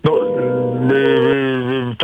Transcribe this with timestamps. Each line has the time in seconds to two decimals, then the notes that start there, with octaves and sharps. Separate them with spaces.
0.10 G#2 G3 A#3 B4
1.01 C#2 B2 A#4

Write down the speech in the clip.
No, yy,